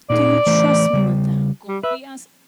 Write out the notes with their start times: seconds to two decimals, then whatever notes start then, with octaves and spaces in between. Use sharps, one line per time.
0.10 A#2 D#4 G#4 D5
0.46 E3 A3 C5
0.93 C#3 G3
1.68 G3
1.83 B4 E5